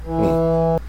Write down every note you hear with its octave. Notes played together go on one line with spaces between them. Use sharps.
E3